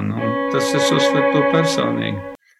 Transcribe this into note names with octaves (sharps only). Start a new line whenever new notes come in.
C#4 B4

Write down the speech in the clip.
Nu, tas es uztveru to personīgi.